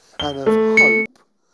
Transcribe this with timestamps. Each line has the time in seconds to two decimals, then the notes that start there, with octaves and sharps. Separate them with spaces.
0.20 G7
0.46 A3
0.77 C#7